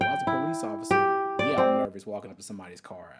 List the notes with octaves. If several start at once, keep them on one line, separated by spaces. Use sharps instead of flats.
G5
E4
G4
D5
C4